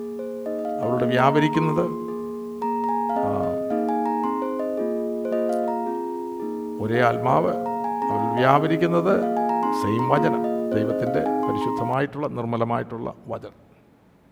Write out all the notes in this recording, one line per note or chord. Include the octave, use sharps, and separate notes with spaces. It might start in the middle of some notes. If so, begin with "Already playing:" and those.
Already playing: A#3 G#4
C5
A#3 D#4 G#4 D#5
D#5
F5
D#5
A#3 G#4 D#5
A#5
A#5
A#3 F4 G#4 C6
A#3 G#4
A#3 G#4 A#5
A#5
G#5
F5
C4 G#4 D#5
D#5
A#3 D#4 G#4 F5
G#5
A#5
C4 D#4 G#4 C6
C5
D#5
A#3 F4 G#4
C5
A#3 F4 G#4 D#5
F5
A#5
C4 F4 G#4
A#3 D#4 G#4
A#3 G#4 F5
D#5
C5
A#3 G#4 F5
A#5
G#5
C4 D#4 G#4 A#5
F5
G#5
D#5
C4 D#4 G#4
A#3 F4 G#4 D#5
F5
G#5
A#5
C4 D#4 G#4 C6
C6
A#5
A#3 F4 G#4 F5
D#5
C4 D#4 G#4 C5
D#5
F5
C4 D#4 G#4 G#5
C6
A#5
F5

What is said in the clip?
അവരോട് വ്യാപരിക്കുന്നത് ഒരേ ആത്മാവ്. അവർ വ്യാപരിക്കുന്നത് സെയിം വചനം ദൈവത്തിന്റെ പരിശുദ്ധമായിട്ടുള്ള നിർമ്മലമായിട്ടുള്ള വചനം.